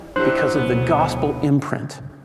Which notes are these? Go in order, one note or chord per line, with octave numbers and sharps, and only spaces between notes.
F#3 A3 D4 E4 G4 C5 F#6
D2 B2 F#3 B3